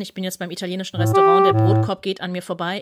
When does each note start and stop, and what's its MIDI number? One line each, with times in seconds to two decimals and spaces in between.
0.95 1.11 45
1.14 1.51 67
1.52 1.82 45